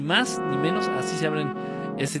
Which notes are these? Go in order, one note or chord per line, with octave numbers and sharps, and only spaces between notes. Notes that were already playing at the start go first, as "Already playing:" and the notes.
F#2 F3 A#3 F#4
C#3 F#3 A#3 F#4